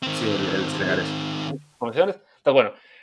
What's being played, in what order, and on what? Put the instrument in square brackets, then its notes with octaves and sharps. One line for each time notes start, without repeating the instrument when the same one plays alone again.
[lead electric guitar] D#3 C4